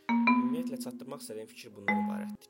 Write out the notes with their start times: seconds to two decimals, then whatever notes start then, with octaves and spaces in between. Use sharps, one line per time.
0.09 A#3
0.27 B3
1.88 G#3